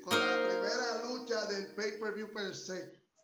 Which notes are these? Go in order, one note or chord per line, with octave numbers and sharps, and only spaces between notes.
A#3 D#4 A#4 C5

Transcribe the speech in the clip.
con la primera lucha del pay-per-view per se.